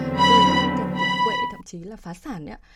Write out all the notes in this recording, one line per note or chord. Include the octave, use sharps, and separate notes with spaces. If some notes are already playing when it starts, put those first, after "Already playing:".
Already playing: E2 D3 F#3 C4
B5
B5